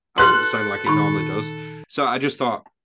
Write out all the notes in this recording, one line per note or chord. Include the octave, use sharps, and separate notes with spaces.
F#4 A4 B4 C6 F#6 F#7
A#2 D#3 D#4 B5 C#6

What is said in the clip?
That doesn't sound like it normally does. So I just thought,